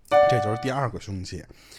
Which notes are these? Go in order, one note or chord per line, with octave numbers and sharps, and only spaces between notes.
D5 F#5